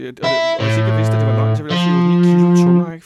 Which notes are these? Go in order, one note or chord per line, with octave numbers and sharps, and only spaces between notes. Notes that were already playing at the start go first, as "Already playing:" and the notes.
E4
A2
F3